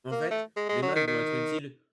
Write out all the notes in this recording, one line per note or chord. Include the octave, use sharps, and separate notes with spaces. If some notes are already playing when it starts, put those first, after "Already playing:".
A#3
A3
G#3
G#3
F#3
D#3
D#3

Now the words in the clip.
En fait, les maths vont être utiles